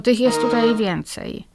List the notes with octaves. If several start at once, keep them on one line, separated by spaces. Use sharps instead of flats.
D#3 A#3 D#4 A#4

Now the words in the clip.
tych jest tutaj więcej.